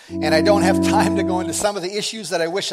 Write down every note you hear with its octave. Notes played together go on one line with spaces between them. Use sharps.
F#2 E4